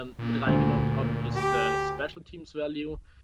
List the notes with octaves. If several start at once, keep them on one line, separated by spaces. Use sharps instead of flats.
A#2
D2
G4